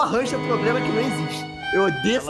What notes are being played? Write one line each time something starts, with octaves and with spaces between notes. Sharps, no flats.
C3 D#3 G#3 B3 F#5
G5